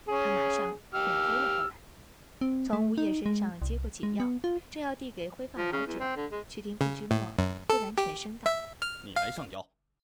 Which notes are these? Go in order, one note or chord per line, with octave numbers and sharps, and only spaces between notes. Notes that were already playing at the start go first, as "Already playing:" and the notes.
C#4 G#4
G4 E6 F6
C4
A3
D#4
G#3
C2
G#3
B3
F4
F3
C#3
E2
C4
D3
G#3
C#3
A2
F#2
A4
G4
E5
F6
F5